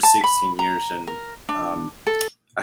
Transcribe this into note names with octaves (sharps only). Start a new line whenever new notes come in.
A5
B5
A#5
A#4
D4
A4